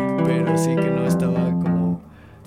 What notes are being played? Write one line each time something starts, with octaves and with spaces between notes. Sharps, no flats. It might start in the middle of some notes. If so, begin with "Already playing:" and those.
Already playing: C3 G3
E3
E3
G3
F2
F2
F2